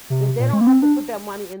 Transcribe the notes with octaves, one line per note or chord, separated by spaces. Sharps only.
C3
A#2
G#3
A#3
C4
D4